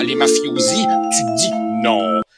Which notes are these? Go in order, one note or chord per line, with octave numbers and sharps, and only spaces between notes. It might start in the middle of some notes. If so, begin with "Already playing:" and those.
Already playing: A#3 D4 F4
A4
A3 E4 C5
G5
G5
F5
F5
E5
A3 E4 F5
E6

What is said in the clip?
les mafiosi. Tu te dis non.